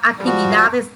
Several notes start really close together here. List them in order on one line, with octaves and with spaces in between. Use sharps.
G3 F3 F#4